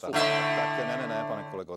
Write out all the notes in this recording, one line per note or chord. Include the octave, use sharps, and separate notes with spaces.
A2 D3 E5